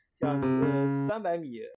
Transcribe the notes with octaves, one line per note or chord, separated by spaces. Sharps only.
C#3
C3
C#3